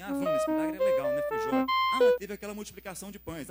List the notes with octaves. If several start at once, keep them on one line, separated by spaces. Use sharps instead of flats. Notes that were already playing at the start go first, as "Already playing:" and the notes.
C#4
D#5
D#4
C5
D5
A4
C4
C6
B4